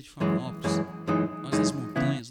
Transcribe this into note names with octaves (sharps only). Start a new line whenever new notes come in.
F#2 E3 G#3
F#2 E3 G#3
F#2 E3 G#3 D#4
F#2 E3 G#3 D#4
C#3 E3 B3 E4